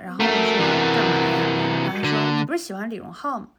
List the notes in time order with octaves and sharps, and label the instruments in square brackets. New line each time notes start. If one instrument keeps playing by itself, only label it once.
[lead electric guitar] A3 [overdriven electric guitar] F#4 A#4
[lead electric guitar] C3 E3
D3